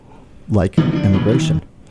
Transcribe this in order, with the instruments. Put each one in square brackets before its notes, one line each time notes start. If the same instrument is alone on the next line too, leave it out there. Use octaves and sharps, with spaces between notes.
[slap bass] D3 G3 A3 B3
F3 C#4 D4
A1 A#2 E3 F#3
D#3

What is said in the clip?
like immigration.